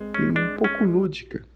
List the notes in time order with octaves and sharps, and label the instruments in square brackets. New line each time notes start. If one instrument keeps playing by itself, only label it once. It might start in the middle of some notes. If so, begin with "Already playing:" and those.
Already playing: [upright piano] G#3 C4
[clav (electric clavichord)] C#4
[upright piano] G#3 [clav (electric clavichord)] D4
[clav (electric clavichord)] C#4
[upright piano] G#3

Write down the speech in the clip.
e um pouco lúdica.